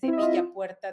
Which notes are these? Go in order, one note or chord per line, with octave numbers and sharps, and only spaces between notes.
C4 E4 F4 D#5 E5